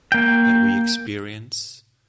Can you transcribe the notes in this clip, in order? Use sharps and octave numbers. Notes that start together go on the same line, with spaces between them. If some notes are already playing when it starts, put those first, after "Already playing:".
A#3 G5